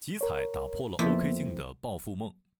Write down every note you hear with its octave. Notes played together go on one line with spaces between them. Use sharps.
A#4 C#5
F2 A#3 B3 E4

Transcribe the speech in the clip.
集采打破了 OK 镜的暴富梦。